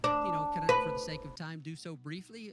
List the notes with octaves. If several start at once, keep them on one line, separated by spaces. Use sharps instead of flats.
D4
B4